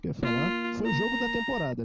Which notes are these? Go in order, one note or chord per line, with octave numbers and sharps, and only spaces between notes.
A#3 F4
A#5